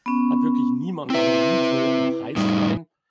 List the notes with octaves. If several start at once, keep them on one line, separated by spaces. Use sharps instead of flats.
B3 C#4
C4 E4 B4 E5
A2 G3 D#4